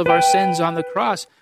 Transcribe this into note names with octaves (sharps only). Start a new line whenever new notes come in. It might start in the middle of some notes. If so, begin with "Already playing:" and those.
B4 G5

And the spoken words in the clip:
of our sins on the cross.